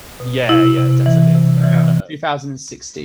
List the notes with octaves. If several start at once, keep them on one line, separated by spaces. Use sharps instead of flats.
B2
C3 E4
C3
E3
C3
E3